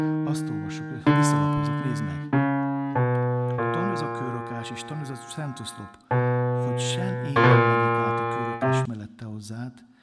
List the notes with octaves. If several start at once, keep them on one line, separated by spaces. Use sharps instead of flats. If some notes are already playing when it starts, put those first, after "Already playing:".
Already playing: D#3
D3
C#3
B2
A#2
B2
A#2
B2
A#2
C3